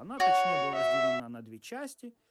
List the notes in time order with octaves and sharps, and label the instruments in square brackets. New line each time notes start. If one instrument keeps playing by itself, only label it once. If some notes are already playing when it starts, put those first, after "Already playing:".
[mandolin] F#4 [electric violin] C#5
[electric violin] E5